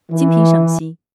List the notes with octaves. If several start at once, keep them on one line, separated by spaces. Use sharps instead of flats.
E3